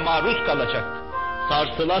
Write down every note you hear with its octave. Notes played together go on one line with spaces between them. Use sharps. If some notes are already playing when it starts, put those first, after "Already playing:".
Already playing: A#4
A#3 D#4 G4
A#3 F4 C5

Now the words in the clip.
maruz kalacaktı. Sarsıla